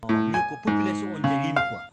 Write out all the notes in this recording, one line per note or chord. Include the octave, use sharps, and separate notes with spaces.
A2
G#5
G#2
C#3
F5